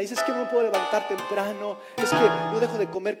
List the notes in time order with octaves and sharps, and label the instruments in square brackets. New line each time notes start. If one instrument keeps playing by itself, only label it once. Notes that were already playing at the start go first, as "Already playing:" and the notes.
[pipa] G#3 D4 E5
[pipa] G#3 D4 [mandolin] D5 F#5
[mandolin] C5 [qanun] G5
[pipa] G3 [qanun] B3 [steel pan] B4 [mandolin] G5 A#5 F6
[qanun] E3 D5 C6 [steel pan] D4 G#5 [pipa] D#4 F#4 G#4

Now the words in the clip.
dices que no me puedo levantar temprano, es que no dejo de comer